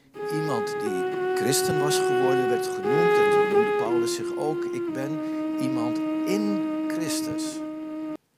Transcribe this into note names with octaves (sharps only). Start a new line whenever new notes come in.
G#4
F#4
F#4
G#4
G#4
F4
F4
D#4
D#4